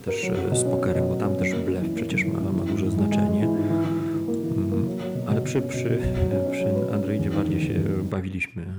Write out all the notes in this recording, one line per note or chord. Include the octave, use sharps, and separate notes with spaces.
A#4
F#3
F#4
B2
C#4
C#4
B2
F#3
C#4
F#2
A#3
F#2
E3
A#3
F#2
E3
F#2
E3
G#2
E3
G#3
G#3
G#3
E3
G#2
E3
E3
E3
E3
A#3
E3
E3
A#3
F#3
F#3
B2
B2
B2
C#4
B2
B2
F#3
F#3
C#4
C#4
F#3
B4
C#4
C#4
E2
D#3
E2
E2
E2